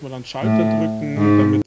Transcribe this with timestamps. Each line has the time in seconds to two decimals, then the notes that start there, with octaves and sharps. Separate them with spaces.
0.43 A2
1.17 G#2